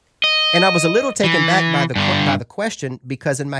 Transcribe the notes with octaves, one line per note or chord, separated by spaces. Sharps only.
D#5
E3
G2 D3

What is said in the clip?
And I was a little taken back by the by the question because in my